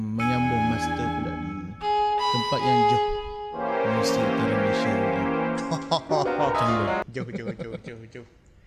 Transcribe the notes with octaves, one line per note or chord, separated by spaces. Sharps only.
E2 D4 G#5 E6 C#7 D#7
G#4
B5
G#4
E3 A#3 C#4 G4 C5
D4 F#4 G4
B3 C4 B4 F5 A#5
D1 A#4
D#5 E5 G#5 C6
F4 D5 C#6
F#3 G#3 C#5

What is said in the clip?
menyambung master pula di tempat yang jauh Universiti Utara Malaysia UM. Changlun. jauh, jauh, jauh, jauh, jauh.